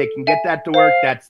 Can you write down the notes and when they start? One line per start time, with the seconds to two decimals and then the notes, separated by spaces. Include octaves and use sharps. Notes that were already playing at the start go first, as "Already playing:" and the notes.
Already playing: A4
0.27 E5 G#5
0.74 C5 F5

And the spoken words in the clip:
they can get that to work, that's